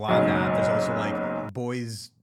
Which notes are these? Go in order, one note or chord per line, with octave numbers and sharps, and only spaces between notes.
F#1 B1 G#2 F#3